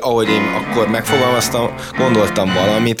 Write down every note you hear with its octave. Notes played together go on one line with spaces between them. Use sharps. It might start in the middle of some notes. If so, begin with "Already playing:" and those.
F#3 C#4 F4 B4 D#5
D3 G#3 A3 B3
A2 A#3 A4 F#5 G5 F#6
D2 C3
D3 F3 A3 F4
A2 C#3 F3 C4 F#5 F#6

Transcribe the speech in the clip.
ahogy én akkor megfogalmaztam, gondoltam valamit,